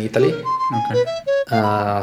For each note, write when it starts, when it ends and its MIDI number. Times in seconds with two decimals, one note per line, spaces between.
0.17 0.26 67
0.30 0.43 70
0.44 0.58 84
0.59 0.69 84
0.72 0.89 80
0.93 1.04 71
1.05 1.19 76
1.26 1.41 73
1.51 1.58 77
1.63 1.80 83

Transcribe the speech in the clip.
Italy. Okay. Uh,